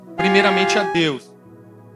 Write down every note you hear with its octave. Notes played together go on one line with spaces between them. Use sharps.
F4 G4 G#5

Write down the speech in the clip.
primeiramente, a Deus,